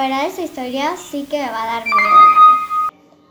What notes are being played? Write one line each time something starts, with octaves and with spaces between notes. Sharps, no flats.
D7
D6
C7
D#6